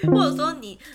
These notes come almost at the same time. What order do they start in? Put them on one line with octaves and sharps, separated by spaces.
D#3 F4 C4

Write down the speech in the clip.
或者说你